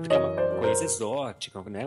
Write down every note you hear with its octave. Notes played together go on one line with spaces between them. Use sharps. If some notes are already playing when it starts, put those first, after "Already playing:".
Already playing: E3
F#2 C#5 D#5
C5 D5
F#2
A#4 C5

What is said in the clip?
Porque é uma coisa exótica, né?